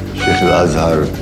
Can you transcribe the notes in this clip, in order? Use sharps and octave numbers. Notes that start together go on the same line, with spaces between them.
F#5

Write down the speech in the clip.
شيخ الازهر